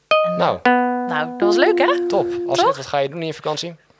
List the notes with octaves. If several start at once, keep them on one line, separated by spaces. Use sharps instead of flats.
D#5
B3
F4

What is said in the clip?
En, nou, uh, nou, dat was leuk hè? Top. Als wat ga je doen in je vakantie?